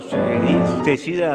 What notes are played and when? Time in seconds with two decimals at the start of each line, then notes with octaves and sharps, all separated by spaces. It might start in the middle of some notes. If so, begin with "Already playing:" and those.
0.12 A#1 G2 B4 C#5 D5
0.33 F2 A#2 B4
0.47 G#1 F2 F3 C4 D5
0.60 B2
0.79 G#4 A#5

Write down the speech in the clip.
se decida